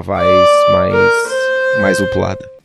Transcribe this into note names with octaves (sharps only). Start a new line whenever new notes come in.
D5
A#4
C5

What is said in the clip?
Vais mais, mais lupulada.